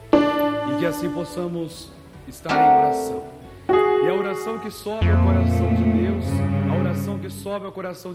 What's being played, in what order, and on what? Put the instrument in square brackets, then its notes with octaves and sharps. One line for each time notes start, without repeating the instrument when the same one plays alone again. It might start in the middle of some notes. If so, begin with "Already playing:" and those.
[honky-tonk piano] D4
[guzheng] A3 C4 D4 F#4 G4 A#4
[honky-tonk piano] F#4 G#4
[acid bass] F2 [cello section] A#2 A3
[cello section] G2 C#3